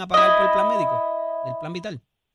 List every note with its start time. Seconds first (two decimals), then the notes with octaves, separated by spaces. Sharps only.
0.14 E4 D#5